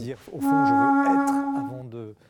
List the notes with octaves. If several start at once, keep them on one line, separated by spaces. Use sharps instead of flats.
C#4